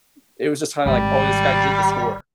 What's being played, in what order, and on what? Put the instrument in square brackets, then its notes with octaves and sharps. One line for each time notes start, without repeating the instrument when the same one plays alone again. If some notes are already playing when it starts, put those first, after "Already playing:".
[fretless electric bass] G#1 [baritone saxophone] G3